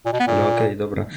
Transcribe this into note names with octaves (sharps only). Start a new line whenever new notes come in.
A#2
B2
B3
A#2